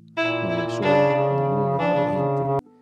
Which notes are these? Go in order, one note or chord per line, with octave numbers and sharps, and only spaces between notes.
A#2 E4
E4
C#3 D4
C#3
E3 D4
F3
C#3
A#2
C#3
C#3